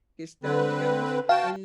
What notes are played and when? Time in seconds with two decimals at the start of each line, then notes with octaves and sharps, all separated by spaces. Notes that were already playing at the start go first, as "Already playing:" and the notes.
0.44 D3 C4 B4
1.29 F#4 F5 G5 A5